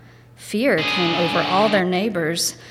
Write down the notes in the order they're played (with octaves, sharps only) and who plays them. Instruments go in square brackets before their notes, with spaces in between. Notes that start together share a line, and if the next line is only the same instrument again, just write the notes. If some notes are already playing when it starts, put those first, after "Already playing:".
[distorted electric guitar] D3 G#4